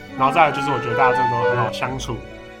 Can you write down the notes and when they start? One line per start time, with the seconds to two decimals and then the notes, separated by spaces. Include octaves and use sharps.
0.17 C4
0.32 F#4
0.49 C#4
0.69 A4
0.90 B4
1.10 A5
1.37 B4
1.50 B2